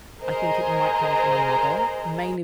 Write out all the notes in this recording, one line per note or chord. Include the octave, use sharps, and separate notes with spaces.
G#4 A#4 C5 D#5 A#5